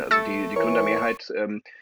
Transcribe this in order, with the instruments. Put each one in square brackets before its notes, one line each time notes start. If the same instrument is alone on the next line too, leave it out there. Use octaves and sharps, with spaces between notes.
[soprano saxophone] A3 [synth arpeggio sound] E6 A6 C#7
[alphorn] E3 [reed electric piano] A#4 C#5 [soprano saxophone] C#6